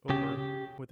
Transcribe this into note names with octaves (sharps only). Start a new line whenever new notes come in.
C#3 G4